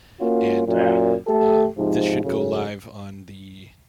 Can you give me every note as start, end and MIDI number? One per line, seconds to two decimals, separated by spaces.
0.21 0.63 58
0.21 0.63 61
0.21 0.63 65
0.21 0.63 66
0.68 1.14 42
0.68 1.14 46
1.28 1.66 57
1.28 1.66 67
1.28 1.66 69
1.78 2.23 44
1.78 2.23 48
1.78 2.23 53
2.24 2.64 42
2.24 2.64 45
2.24 2.64 49